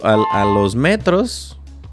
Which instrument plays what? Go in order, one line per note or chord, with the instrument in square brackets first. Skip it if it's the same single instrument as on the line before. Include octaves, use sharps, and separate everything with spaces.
[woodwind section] A5 C6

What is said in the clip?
a los metros